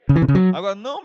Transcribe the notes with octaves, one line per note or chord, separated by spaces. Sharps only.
C#3
E3
C3
C#3
F#3